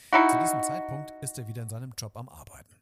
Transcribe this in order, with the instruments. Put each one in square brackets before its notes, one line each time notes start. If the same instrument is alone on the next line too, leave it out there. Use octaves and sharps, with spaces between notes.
[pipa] D#4 E4 F#4